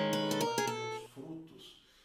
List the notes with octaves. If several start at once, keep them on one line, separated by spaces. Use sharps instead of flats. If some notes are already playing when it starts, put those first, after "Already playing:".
Already playing: D#3 G#3 C#4
B4
A4
A#4
G#4
A4